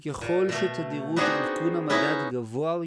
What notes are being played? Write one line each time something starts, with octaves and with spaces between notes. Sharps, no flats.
A#2
B2 A3
B3 C4 D4 D#4 F#4 G#4
B3 C#4 D#4 E4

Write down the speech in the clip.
ככל שתדירות עדכון המדד גבוה